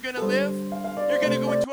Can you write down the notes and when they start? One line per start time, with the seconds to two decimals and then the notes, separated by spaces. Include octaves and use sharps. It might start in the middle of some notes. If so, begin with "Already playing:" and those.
0.17 A4
0.21 D3 G3 C5
0.72 F5
0.84 F5
0.97 D5
1.09 C5
1.22 C3 A3 C5
1.47 D5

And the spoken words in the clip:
gonna live. You're gonna go into